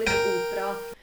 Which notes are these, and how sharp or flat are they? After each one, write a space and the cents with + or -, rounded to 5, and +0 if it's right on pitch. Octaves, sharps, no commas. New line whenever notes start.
A#4 +0 G5 +0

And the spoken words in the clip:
liksom opera.